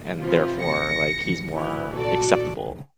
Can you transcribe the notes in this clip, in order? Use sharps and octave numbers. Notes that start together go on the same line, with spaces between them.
C3 E3 F3 F4
A#6 C#7
E3
A#2 F#4 A4 D5